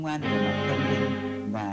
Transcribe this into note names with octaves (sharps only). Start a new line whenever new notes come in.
G1 G#3 C4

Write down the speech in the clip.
ngoan về mặt tâm linh và